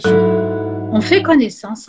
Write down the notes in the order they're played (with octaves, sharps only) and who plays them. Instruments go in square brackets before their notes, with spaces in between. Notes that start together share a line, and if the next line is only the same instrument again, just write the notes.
[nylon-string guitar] G#2 F#3 E4 [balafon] A4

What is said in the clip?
sûr on fait connaissance